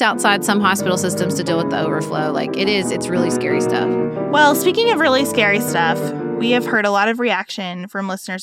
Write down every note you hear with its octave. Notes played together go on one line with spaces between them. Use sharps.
F3 G#3 B3
D3
F3 G#3 B3
G#2
D#3 G3
G#2
D#3 G3
C#3
E3 G#3 C#4
C#3
E3 G#3 C#4
D#3
G3 C4 E4 G4
D#3
G3 C4 E4 G4
E2
B2 G#3 B3 D#4
E2
B2 G#3 B3 D#4
B2
F#3 A#3 D#4
B2
F#3 A#3 D#4
D#3
G3 C4 E4 G4
D#3
G3 C4 E4 G4
G2
E3 A3 D4
G2
E3 A3 D4
D#3
G3 B3
D#3
G3 B3
D3
F3 A#3
D3
F3 A#3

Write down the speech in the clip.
outside some hospital systems to deal with the overflow. Like it is, it's really scary stuff. Well, speaking of really scary stuff, we have heard a lot of reaction from listeners